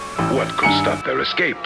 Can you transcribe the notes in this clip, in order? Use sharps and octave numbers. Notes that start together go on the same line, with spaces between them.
A1
G2 D#3 G#5 A#5 C#7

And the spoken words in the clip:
what could stop their escape?